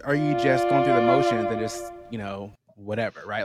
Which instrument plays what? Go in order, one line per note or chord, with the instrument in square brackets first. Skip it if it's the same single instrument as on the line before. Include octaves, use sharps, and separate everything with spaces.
[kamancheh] F4 D5